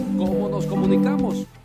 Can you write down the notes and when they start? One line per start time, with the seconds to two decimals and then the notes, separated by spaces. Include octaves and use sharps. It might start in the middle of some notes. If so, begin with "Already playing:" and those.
Already playing: G3 B3 D4 C5
0.32 D#3 B4
0.75 G3 B3 D4
0.89 B4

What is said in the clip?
como nos comunicamos.